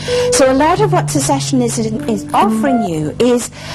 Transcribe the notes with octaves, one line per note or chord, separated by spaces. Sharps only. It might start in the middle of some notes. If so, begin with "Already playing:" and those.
B4
C2
D3
C#3
D4
A3
F5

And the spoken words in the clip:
So a lot of what secessionism is offering you is